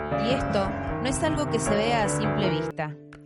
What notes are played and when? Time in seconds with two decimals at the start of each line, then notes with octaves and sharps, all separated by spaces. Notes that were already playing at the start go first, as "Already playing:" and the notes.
Already playing: D2
0.11 C#3 D5
0.30 F#1
0.50 F#1
0.69 F#1
0.89 D#3
1.08 C3
1.27 C3
1.47 D#3
1.66 D2 C#5
1.85 D3
2.05 D3 B4
2.24 D2
2.43 E3 A#4